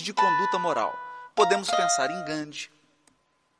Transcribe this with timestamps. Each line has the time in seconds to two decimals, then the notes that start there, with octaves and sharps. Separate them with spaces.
0.17 B4 A5
1.37 F5 A#5
1.68 D#5 F5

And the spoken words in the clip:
de conduta moral. Podemos pensar em Gandhi,